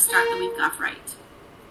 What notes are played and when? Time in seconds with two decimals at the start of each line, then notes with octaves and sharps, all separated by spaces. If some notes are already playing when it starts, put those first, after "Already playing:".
0.11 A#4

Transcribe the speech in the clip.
start the week off right.